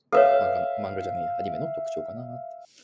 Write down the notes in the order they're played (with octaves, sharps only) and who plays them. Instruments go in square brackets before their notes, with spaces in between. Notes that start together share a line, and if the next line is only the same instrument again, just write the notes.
[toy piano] A4 B4 C#5 [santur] E5 F5